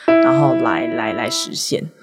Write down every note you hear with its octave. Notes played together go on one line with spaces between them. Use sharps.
E4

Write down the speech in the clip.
然后来来来实现。